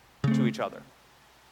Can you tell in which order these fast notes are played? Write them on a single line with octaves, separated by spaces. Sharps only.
C#3 A3 C4